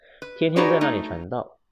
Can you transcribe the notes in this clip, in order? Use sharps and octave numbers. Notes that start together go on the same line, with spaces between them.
B4
D#4 F#4 G#4 B4 C#5 D5
A3 D#4